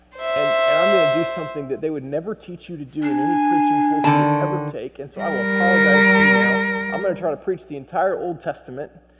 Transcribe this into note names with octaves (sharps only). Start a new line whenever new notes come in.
C5 E5
D4 G#5
D3 D#3 A5
G3 A#4